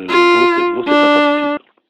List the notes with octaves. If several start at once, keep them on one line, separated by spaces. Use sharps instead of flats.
F4
D4